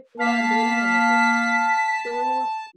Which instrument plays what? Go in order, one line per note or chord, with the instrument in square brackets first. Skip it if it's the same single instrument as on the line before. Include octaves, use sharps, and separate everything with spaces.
[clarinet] A#3 [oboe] F5 [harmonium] A5 [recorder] B6